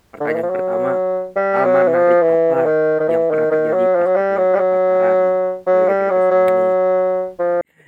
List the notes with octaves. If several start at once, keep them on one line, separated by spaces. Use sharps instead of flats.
D3
D#3
E3
F3
F#3
G3
F#3
E3
F3
E3
E3
D#3
D#3
E3
D#3
D#3
F#3
F3
F#3
G3
F#3
G3
F#3
F#3
G3
F#3
F#3
F3